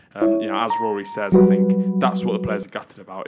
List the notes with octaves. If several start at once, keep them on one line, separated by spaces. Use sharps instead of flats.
E4 C#5
A#5
F#3 G3 F#4 B4